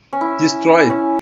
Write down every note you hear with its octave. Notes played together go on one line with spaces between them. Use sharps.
C#4
E4
E4
C#4